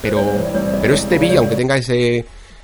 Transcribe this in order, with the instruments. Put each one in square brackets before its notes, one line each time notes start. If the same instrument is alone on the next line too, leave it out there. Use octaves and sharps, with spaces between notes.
[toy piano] C5
[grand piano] C2 [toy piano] C#5
[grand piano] C3 E3 G3
[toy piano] D5
[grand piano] C2 [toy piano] C#5
[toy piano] D5
[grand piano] C3 E3 G3 [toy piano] D#5
[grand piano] C#2 [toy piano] C#5
[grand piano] C#3 F#3
[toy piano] D5
[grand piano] C#2 [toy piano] C#5